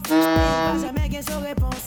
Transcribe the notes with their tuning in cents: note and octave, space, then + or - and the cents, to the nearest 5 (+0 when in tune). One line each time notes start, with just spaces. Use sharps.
E3 -30